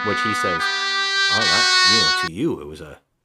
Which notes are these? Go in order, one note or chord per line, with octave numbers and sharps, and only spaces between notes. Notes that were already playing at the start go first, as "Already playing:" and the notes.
Already playing: B3
G4
F#4